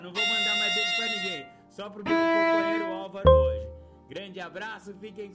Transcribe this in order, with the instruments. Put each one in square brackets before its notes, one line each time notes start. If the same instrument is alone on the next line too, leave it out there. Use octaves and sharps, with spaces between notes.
[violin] F5 A#6
[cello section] E4
[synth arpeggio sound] D#2 C5